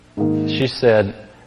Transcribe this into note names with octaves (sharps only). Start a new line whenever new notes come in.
G#2 D#3 A#3 D#4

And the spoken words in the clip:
She said,